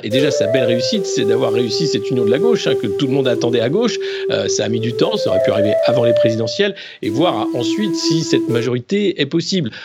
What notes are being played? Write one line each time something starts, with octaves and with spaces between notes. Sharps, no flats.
C5
A4
D5
E5
C5
G4
G4
G4
E4
G4
A4
A4
C5
C5
E5
C5
D5
E5
D5
E4
A4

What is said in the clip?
Et déjà, sa belle réussite, c'est d'avoir réussi cette union de la gauche, hein, que tout le monde attendait à gauche. ça a mis du temps, ça aurait pu arriver avant les présidentielles, et voir ensuite si cette majorité est possible.